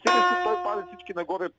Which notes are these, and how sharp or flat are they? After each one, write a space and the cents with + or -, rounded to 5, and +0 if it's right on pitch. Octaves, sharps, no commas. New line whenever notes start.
F4 +45